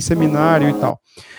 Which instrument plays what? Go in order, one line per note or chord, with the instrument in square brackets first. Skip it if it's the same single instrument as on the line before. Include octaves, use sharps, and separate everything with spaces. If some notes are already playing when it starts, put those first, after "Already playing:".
[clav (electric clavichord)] G#3
[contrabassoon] G#2 [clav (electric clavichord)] F#3 B3
[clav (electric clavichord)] G#3 C#4
C#4
B3 D#4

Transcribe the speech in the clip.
seminário e tal.